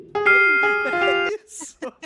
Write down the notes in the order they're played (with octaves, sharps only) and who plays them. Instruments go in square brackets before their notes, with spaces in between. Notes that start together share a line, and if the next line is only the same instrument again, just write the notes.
[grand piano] G#4
[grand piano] G4 [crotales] F6 C7 D#7
[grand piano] G#4
F4
[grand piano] G4 [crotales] F6 C7 F7